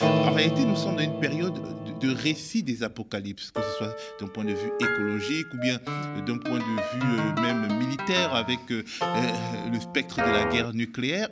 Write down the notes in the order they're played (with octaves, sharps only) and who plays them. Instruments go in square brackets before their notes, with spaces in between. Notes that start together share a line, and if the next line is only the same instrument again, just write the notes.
[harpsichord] A2 D#3 E3 A3
[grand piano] A4 D5
[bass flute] G#4
[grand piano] F6 G#6 C7
[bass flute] D#5
[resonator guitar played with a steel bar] D3
D#4
B3
D#5
C#3
D#3
E4
G4
D#4
G3
F#2
[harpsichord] F3 A4
[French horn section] E2 [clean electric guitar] A2 A#3 D#4 [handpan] F5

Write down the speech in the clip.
En réalité, nous sommes dans une période de, récit des apocalypses, que ce soit d'un point de vue écologique ou bien d'un point de vue euh, même militaire avec le spectre de la guerre nucléaire.